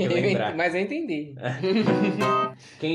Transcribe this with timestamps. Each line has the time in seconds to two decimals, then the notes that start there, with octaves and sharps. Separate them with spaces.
1.86 D#3 F#3 B3
2.21 C3 D#4 A4 C5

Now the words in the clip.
e lembrar. Mas eu entendi. Quem